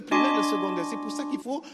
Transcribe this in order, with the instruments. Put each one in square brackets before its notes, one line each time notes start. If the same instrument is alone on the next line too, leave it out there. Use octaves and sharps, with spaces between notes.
[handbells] D4 F#4 D#5 G#5 C6 D6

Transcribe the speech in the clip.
primaire, le secondaire. C'est pour ça qu'il faut